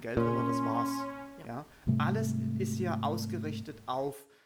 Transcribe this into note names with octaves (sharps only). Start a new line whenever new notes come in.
A#2 C#4 C6
G#2 C3 G3 A3